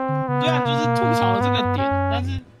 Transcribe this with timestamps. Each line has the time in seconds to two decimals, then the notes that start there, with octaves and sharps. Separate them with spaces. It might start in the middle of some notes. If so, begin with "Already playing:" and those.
Already playing: C4
0.09 D3
0.28 C#3 B3
0.46 C3
0.65 C3 A#3
0.84 B2
1.03 A#2
1.21 A2
1.40 G#2 B3
1.65 G2
1.78 C#4
1.91 F#2